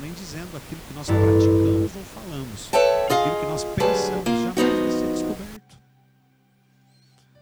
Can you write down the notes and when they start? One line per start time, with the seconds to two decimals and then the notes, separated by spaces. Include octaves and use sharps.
1.08 A1 G2 E4 A6
2.73 A4 B4 C#5 E5 G5 A5
3.10 F4 G#4 D#5 F5
3.80 D2 F#3 G3 G#4 B4 A5
4.26 A#3 F4
4.57 F3 B3 D#4 F#4